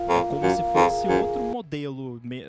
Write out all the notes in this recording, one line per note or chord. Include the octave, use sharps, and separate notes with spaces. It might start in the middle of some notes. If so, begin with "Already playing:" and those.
Already playing: F4 A#4
F2 A#3
F#2 A#3
F2 G#4
F#2 G#4